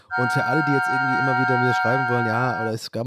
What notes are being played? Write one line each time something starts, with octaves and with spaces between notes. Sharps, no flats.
F#5 A#5 F6 G6